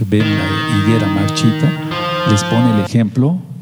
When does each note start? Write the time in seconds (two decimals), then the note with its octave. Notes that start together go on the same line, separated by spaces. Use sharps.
0.20 D#3
1.91 F3